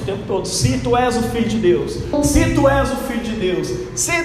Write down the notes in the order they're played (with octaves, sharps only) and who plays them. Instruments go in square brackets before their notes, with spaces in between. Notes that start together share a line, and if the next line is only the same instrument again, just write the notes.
[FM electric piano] C#4 D4
[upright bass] F2 A2 [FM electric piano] C4
[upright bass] B1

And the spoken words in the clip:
o tempo todo. Se tu és o filho de Deus, se tu és o filho de Deus, se